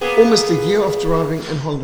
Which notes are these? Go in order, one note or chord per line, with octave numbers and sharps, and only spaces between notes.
A#3 B3 G#4